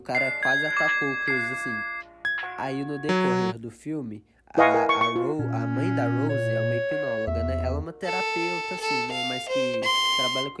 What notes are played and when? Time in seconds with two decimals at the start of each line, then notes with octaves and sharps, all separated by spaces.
0.15 C7
0.43 G#6
0.77 D6
1.28 C7
2.25 G#6
3.09 F#3
4.57 E4 B4 D#5 F5 G#5 C#6
4.74 A#4 G#5
4.89 C#6
5.01 C#6
5.16 F4
5.39 A#2 C#4
6.29 C#5
7.27 E2 E5
8.04 A4
8.80 A4
9.12 F5
9.49 C5
9.84 C6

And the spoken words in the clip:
cara quase atacou o Chris assim. Aí no decorrer do filme, a, a, Ro, a mãe da Rose é uma hipnóloga, né? Ela é uma terapeuta, assim, né? Mas que trabalha com